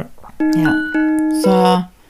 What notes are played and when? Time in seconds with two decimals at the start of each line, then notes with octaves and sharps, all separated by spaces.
0.40 D#4
0.65 F#6
0.94 D#4
1.44 B4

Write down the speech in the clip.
Ja. Så